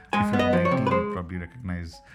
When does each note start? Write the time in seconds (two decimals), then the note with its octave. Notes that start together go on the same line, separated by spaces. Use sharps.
0.13 G#3 G#5
0.33 B3
0.39 D#5
0.53 F3
0.65 C#5
0.71 C3
0.87 B4
0.91 G#3 C5